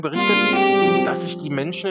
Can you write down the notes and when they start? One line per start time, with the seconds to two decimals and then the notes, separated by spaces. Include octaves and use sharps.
0.15 G3 A#3 F4
0.28 A#3 D4
0.42 G#3 C4
0.55 G4
0.69 G3
0.81 F3
0.96 F3